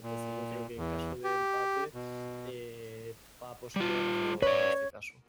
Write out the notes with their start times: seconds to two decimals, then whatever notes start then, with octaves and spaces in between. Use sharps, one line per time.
0.03 A#2
0.77 E2
1.24 G4
1.94 B2
3.76 G3 F4
4.42 B4 C#5 D5